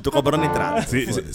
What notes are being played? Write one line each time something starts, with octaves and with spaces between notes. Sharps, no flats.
D#4
D#4
F2 D3 D4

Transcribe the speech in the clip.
tô cobrando a entrada. Se- se-